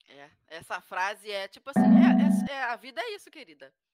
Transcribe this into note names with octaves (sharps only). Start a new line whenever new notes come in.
G3 A3 B3